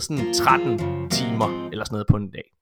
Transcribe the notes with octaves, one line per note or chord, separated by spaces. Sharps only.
F3 A#3 F4
F3 A#3 F4 G#4
F#2 C#3 F3
C3 F#3 A#3 D#4 F#4
G#2 F3 C4 D#4